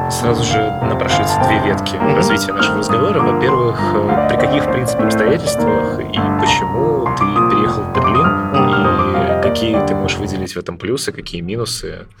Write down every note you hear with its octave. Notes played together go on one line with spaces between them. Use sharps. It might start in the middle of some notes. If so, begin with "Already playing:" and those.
Already playing: F1 A5
D#2 D3
F1 F5
F2 C3
G1 F5
A5
F2 C3 G5
G2
D#3 G3 A#3
G2 F6
D#6
D#3 A3 C4 F6
G2 D#6
D3 F3 A#3 D6
G1 C6
G2 F3 A#5
D2 F5
D5
D#5
D3 A3 C4 D5
D5
A1 C5
D5
A2 A3 C4
C5
F1 D5
D5
D#2 D#3 A#3
C5
G1
G2 D3 A3
A5
C2 A#5
A#2 F3 A#3
C2 C6
D6
A#2 F3 D#6
D#6
F1
F2 C3 F3 C6
D6
D#6
G2 F6
D3 G3 A#3 D#6
F6
F2 D#6
D6
C3 G3 F5
D#5
D#2 D5
D3 G3 D5
F1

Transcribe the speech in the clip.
Сразу же напрашиваются две ветки угу. развития нашего разговора. Во-первых, э, при каких, в принципе, обстоятельствах и почему ты переехал в Берлин, угу. и какие ты можешь выделить в этом плюсы, какие минусы?